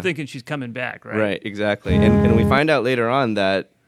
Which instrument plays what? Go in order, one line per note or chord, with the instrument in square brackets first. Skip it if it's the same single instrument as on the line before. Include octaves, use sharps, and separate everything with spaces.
[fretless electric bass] E2 G2 C#3 [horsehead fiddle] G#3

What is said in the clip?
thinking she's coming back, right? Right, exactly. And and we find out later on that